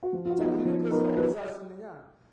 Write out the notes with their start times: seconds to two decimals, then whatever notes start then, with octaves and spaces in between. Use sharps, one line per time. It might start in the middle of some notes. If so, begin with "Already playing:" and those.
0.03 F#4
0.12 F3 F4
0.25 F4
0.30 F#4
0.38 D#4
0.43 B3
0.65 F3
0.90 B3 D#4 A#4
1.17 F3 B4